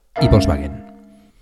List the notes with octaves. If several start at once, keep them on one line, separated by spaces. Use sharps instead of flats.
G#3 C#4 D4 A#4 E5 F5